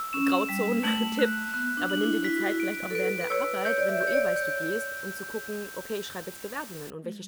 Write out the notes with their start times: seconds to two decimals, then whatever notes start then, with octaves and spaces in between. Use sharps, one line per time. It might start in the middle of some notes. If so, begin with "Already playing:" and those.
Already playing: E6
0.13 C#4 E7
0.49 G3 B6
0.83 A3 F#7
1.19 F#6
1.54 B3 F#6
1.77 D4
1.90 D4 F#7
2.02 E4
2.24 E4 B6
2.36 F#4
2.47 E4
2.60 D7
2.90 A4
2.95 B4 D7
3.21 B4
3.30 C#5 E6
3.65 C#5 G6
3.78 D5
3.89 E5
4.01 G6
4.07 C#5
4.13 D5
4.36 C#5 G6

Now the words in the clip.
Grauzonen-Tipp, aber nimm dir die Zeit vielleicht auch während der Arbeit, wenn du eh weißt, du gehst, um zu gucken, okay, ich schreibe jetzt Bewerbungen und welche mhm.